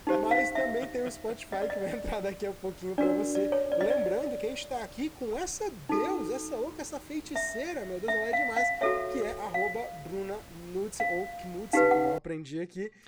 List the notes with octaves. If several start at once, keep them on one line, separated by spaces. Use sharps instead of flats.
D#4 G4 C5
F5
E5
D#5
D5
D#5
D4 F#4 A#4 D5
D5
C#5
D5
D#5
D5
D#4 F#4 A4
E5
E5
F5
F5
F#4 A4 C#5 E5
F5
F5
D#4 G4 B4 F5
F#5